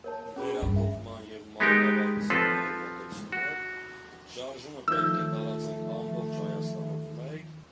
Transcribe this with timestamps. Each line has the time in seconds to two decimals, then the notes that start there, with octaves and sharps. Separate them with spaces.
0.04 A#4 C#5 A5
0.36 C#4 G#4 B5
0.49 D4
0.62 G2
0.76 E5
1.60 G#3 B3 D#4 G4 A#4 G5
2.30 F3 C4 F4 A4 B4
3.32 F#4
4.88 D#3 F3 A3 E6 G6